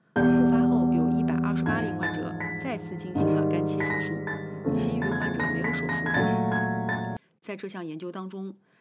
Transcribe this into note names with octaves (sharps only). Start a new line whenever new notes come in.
E2 B2 G3 G6
G#2 F3 G#3 G#6
A6
B6
G#2 D#3 G3
B6
A#6
A6
E2 C#3 F3 A3
A6
G#6
A6
A#6
B6
A#6
G#6
A#2 F#3 A3 A6
G#6
A6